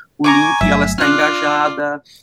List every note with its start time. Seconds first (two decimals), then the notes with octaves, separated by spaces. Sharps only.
0.24 G#5 A#5 C#6 D6
0.61 G1 F#3 A3 E5
0.98 C#4 D4 F4 D5 F6 F#6